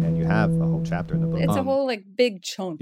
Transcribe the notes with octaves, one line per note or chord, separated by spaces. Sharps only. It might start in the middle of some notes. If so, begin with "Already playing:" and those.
Already playing: E3
E3